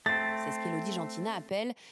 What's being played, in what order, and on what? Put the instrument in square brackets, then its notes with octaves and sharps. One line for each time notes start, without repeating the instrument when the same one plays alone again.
[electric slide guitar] A3 C4 [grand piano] A6